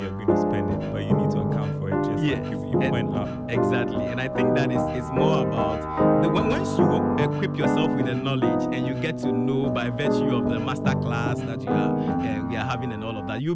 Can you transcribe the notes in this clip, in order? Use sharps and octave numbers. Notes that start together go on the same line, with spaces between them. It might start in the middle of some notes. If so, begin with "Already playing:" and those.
Already playing: G2
F3 G#3 D4
G#1
G2 D3 G#3
D3
G3 D4 F4
G1
F2 D3 F3 G#3
B1
B2 G3 D4 F4
B1
B2 B3 D#4 G4
D#2
D#3 G3 C4
D#2
D#3 G#3 C4 D#4
G1
G2 F3 G#3 B3
D3
G#3 B3 D4
C3
F3 B3 D#4
B2
B3 D4 G4
B1
B2 G#3 D4 G#4
G1
G2 D3
C3
D#3 G#3 B3
F2